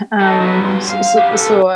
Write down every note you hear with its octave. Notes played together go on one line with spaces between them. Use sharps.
D#4 A4
F#3 B3
G2 C6
F5
B3 G4
B1 A4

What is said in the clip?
Um, så, så, så,